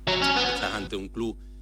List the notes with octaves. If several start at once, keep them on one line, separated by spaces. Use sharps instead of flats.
F#3
C#4
B3